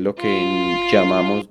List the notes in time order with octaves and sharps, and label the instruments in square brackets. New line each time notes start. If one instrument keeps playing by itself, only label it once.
[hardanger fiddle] F4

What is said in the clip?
lo que llamamos